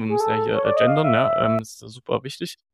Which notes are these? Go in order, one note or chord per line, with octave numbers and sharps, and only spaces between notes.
G#4
A4
C#5
D5
D#5
F5
E5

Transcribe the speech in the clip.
Wir müssen ja hier äh, gendern, ja, ähm, das ist super wichtig.